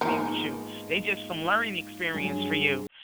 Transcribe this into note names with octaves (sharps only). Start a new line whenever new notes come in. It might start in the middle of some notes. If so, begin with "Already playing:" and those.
G#2 D#3 F3 A#3 B3 D#4 A#4 G#5
G2 D3 F#3 G#4